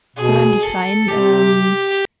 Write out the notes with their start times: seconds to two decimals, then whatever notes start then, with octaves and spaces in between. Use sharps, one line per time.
0.16 B2 G#4
0.63 A4
1.08 C3 G4